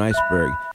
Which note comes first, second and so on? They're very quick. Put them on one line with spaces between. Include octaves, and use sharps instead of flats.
F#6 E5 B5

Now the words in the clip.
iceberg